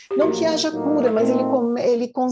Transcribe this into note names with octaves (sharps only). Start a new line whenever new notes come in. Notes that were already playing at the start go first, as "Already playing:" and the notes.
G4
A#1 A2 F#3 A#3 F#4
A2 F#3 A#3 D#4
A4
A#2 A3 C4 D#4 A#4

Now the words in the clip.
não que haja cura, mas ele, ele